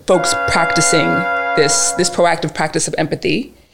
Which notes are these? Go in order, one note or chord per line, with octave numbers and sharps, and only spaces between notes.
C#4 B4 F5